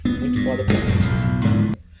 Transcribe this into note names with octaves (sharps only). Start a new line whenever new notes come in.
B3
G2
F1 D#2 A2 G#3
F1 F#2 A2 C#3
B1 F2 A2
G#2 D3 E3 F3